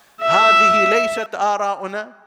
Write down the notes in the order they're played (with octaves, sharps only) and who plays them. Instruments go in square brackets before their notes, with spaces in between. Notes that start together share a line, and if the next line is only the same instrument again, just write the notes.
[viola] E5